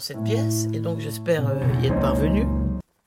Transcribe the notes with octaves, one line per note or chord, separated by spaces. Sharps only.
A2
C#3
E2 B2
C#2 F#3 A#3 C#4 D#4 C5